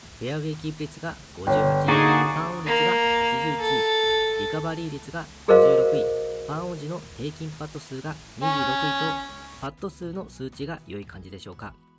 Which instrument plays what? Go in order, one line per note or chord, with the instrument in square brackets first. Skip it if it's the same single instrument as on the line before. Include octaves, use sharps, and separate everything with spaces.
[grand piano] G1 [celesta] C#5 G5
[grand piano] D3 [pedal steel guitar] A#3 F#4 D5 [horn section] D#4 G#4 [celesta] A#5 C#6
[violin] A#3
A4
[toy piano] F#4 G#4 A#4 C5 D#5 F5
[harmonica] C#4